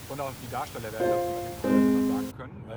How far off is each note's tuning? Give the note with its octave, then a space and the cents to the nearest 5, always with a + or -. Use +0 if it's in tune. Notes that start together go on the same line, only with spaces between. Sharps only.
F4 +0 C5 +10
G#3 +0 C4 -10